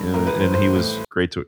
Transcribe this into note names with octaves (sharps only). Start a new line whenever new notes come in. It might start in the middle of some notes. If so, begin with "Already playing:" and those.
Already playing: G2
A2 A#4
B4
E3
C5
A3 C5
A2